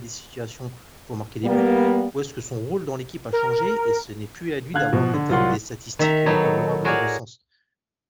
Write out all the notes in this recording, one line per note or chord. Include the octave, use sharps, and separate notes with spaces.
G3 A#3 B3
A#4
D3 F5 F#6 G#6
B2 F3
D3
C2 F#3 F4 F#5 C6
D#3 E5 A#5
F#3 B3 D#4 A4 C#5
A2 F#4 G#4 A#4 C#5 D5